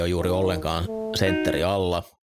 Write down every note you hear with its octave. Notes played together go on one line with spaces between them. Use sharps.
D#3
A3
D#4 F#4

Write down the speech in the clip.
ole juuri ollenkaan sentteri alla,